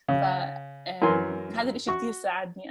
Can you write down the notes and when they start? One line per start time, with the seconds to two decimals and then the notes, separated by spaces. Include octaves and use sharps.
0.08 C#3
1.02 F#2 E3 A#4 G#5 C6
1.87 F#4 C#6